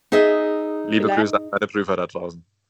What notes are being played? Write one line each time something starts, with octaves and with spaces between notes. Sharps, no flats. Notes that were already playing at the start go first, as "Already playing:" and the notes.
D#4 G#4 D#5 E5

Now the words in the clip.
Liebe Vielleicht. Grüße an meine Prüfer da draußen.